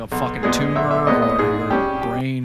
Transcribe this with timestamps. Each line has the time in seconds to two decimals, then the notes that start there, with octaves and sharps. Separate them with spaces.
0.12 B1
0.43 A#2 G#3 B3 G#4
0.75 B1 E5
0.91 E5
1.06 A#2 G#3 B3 D#5
1.22 D#5
1.39 G#2 G#4
1.70 G3 C#4 G4
2.01 G4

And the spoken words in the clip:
a fucking tumor or your brain